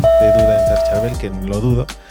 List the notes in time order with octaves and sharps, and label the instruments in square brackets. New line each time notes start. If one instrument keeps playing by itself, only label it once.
[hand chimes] E5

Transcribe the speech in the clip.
de duda en Sar Charbel, que lo dudo,